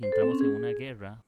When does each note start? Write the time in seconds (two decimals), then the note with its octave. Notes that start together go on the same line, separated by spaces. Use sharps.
0.03 C5
0.12 A4
0.22 C4
0.31 C#4
0.41 G#4